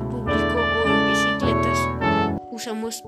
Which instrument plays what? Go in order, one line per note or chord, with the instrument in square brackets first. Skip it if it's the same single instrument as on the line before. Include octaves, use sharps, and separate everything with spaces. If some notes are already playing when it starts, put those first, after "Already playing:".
Already playing: [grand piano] C#2 B2 A3 E4 A4
[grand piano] E2 D3 A3 E4 [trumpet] D5
[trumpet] D5
[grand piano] C#3 G#3 C#4 E4 A4 [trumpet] D5
[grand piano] E2 B2 A3 E4 [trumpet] C#5
[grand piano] F#2 E3 G#3 C#4 [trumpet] A4